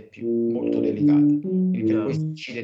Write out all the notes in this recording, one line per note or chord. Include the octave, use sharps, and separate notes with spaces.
A#2
A#1
D3
F#3
A2
D#3